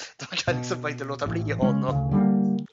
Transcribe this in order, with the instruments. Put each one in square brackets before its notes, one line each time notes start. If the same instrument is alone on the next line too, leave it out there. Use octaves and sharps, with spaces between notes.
[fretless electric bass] B2
A1
C#3 G#3 C#4
D2 C#3
D3 G3 A3 A#3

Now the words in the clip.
De kan liksom bara inte låta bli honom.